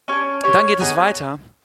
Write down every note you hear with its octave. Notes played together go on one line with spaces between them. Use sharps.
C#4 D4 G4 C#5
A#3 C#4 G4 C#5
B3 D#4 G#4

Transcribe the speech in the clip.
dann geht es weiter.